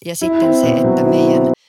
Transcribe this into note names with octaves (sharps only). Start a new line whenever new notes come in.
E4
C4
B2
F#3
E4
C4